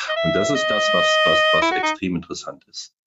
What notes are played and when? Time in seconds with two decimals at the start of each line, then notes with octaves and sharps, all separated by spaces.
0.09 D#5
0.17 E5
0.55 D#5
1.62 E4
1.72 F#4
1.83 D#4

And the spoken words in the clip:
Und das ist das, was, was, was extrem interessant ist.